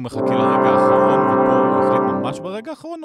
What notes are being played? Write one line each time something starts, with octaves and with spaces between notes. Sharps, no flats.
A2 C3 G3 C4 D4